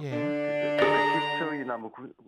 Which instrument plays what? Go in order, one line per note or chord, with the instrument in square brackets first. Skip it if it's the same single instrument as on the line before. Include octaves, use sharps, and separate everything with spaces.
[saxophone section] D3 D4
[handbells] G#4 D5 [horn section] A#5